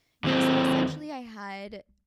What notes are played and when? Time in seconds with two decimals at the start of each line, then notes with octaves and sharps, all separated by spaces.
0.24 D#2 C4